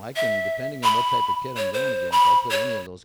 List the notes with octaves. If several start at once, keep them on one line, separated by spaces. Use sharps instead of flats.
E5
B5
C#5
C5
B5
C#5